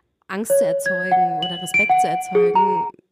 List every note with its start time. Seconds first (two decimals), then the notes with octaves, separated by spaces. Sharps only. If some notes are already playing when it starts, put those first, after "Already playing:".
0.50 C#5
0.86 G#6
1.12 F#5
1.42 F#7
1.74 D7
1.90 F#5
2.35 G#4
2.55 A#5